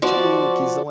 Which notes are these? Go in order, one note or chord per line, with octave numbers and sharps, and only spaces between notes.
F3 F#4 D5